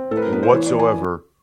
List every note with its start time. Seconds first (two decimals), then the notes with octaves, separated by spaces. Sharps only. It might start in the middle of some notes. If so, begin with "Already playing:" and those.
Already playing: C4
0.11 A2 A4
0.17 B4
0.22 A#4
0.32 B3 B4
0.43 C5
0.53 E3 C#5
0.66 D5
0.73 E3
0.79 G#5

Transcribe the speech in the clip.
whatsoever